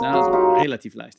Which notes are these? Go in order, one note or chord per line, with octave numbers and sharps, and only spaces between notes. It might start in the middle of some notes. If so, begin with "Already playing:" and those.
Already playing: A#3 C4
F#3 F#4 G#4
D#4 F4 G4